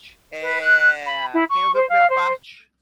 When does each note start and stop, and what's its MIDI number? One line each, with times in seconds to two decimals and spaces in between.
0.40 0.59 71
0.61 0.90 90
1.05 1.24 83
1.33 1.43 64
1.49 1.70 85
1.74 1.87 72
1.88 2.08 77
2.10 2.31 72